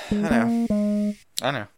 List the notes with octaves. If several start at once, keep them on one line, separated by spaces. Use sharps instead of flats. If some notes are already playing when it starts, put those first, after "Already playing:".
G#3
A#3
G#3